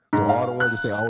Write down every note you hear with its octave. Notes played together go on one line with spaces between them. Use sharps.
G#2
F5
F#6